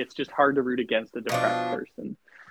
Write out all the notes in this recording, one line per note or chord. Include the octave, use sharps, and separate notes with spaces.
B2 F3 D4